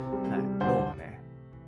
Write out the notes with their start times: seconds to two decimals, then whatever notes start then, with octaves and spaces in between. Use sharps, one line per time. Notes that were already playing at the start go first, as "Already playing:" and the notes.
Already playing: C3
0.13 G3
0.37 G3
0.61 D3 C5